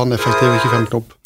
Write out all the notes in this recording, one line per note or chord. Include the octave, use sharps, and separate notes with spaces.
E4 F4 G#4 A#4 C5 D#6